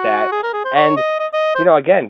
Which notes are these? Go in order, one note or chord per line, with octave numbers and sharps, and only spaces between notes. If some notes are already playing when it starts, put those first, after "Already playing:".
Already playing: F#4
G#4
A#4
G#4
C5
C#5
D#5
D#5
D#5
C5